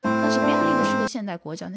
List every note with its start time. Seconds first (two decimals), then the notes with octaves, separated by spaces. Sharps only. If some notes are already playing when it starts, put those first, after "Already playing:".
0.04 A2 C4 C5
0.23 A3
0.42 D4
0.61 E3
0.80 G#2